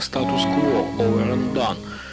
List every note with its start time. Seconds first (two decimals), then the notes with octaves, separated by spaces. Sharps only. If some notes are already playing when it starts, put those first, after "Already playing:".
0.14 A2 F#3 C#4 E4
0.92 G#2 D#3 G#3